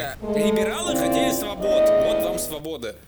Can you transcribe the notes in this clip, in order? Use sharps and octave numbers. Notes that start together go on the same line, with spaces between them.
G#3 A3 A4
D#2 C#3 C4 E4 F4 D5
E2 A2 D4 D#5